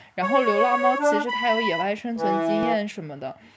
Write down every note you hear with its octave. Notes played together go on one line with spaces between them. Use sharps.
C#5
D4
B5
E3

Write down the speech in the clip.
然后流浪猫其实它有野外生存经验什么的，